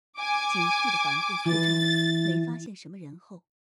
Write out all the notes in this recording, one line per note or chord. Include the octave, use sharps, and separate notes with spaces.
G#5 D6
E3 A6